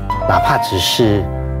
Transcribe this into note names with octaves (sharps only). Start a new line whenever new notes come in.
B5
E5
F5
A#5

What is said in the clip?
哪怕只是